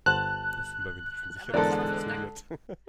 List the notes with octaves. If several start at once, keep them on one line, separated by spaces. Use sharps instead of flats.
G1 C5 F#5 A5 F#6
E2 D3 G#3 A4 A#4 C5 D5